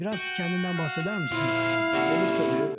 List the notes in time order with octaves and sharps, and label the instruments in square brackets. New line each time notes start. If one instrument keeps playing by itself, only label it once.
[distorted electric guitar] F#4 [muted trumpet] G5
[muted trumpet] F5
[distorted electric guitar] A#2 C4 [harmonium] E4 [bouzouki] F4
[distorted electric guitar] A#2 C#3 [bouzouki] G3 F#4 A4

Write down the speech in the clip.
Biraz kendinden bahseder misin? Olur tabii.